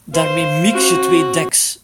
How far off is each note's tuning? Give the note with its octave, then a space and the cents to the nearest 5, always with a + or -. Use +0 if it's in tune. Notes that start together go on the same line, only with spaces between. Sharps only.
C5 +0 F5 -25
C4 +45 F#4 +0